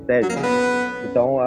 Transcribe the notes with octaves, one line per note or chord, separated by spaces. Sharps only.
F#3
A#3
C#3
B3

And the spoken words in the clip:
Telemann, né? Então,